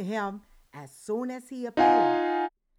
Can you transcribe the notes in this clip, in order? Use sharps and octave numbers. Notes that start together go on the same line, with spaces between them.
D#4 F4 F5 F#5 G#5